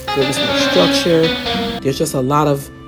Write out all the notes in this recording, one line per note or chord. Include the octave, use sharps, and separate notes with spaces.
G#4
D4
D4
C#4
C4
C#4
B3
A#3